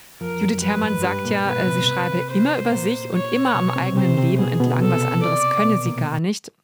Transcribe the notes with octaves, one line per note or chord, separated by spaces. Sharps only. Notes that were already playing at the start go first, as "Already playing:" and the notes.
F2 F3 A#4
F#2 F#3
G2 G3 B4
G#2 G#3
G2 G3
A#2 A#3
B2 B3 B4
C3 C4
C5
A#2 A#3
C#5
B2 B3
C3 C4
C3 C4 C5
C3 C4
B2 B3 G#4
B2 B3
C3 C4 A4
D5
B2 B3
A#2 A#3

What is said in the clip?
Judith Herrmann sagt ja, äh, sie schreibe immer über sich und immer am eigenen Leben entlang. Was anderes könne sie gar nicht.